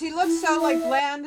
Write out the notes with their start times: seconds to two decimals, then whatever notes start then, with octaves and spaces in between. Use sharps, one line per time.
0.24 E4
0.60 E5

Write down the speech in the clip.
he looks so like bland